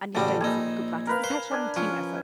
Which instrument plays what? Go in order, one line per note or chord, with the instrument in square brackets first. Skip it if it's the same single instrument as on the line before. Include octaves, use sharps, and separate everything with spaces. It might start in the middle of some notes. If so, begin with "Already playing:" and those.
[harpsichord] A1 C#3 F#4 [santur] G3 A4
[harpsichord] A#1 D#4 [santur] G#5 E6
[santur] A#4 B4 F5
[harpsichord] C5
[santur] D4 G#5
[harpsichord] F3 [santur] C#4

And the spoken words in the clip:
an die Stelle zurückgebracht. Das ist halt schon ein Team-Effort.